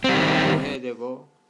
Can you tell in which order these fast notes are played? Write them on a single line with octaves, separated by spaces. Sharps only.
C4 G3 D#3